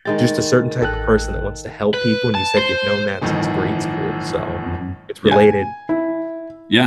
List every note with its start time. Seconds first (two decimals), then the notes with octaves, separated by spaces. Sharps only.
0.05 D#3 G#3 G5 A6
0.82 A1 A4 D#5 G5 F#6
1.94 B4
2.35 A5
2.58 C5
3.21 G1 F2 A2 D#3 E3
5.31 G#5
5.89 E4